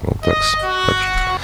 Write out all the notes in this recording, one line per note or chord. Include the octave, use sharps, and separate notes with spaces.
D#5
F#4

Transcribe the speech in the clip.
Вот так. так что.